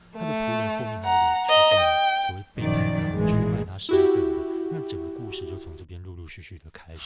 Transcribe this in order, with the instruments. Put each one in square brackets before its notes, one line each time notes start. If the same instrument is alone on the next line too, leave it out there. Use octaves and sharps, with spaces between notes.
[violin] A3
F#5 A#5
D#5 A#5
G5
[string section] A#1 F#2 D#3 F3 D5
A1 A#2 E3 G#3
[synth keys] E4 F#4 G4